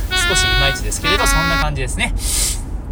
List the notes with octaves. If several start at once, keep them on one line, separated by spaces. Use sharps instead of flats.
F#4
F4
F#4
D4
C#4